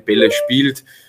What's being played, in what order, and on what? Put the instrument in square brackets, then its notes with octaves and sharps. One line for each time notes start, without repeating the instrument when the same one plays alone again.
[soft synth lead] G4
C5
A#4
D5